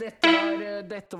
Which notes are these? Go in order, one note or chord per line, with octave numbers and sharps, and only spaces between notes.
E4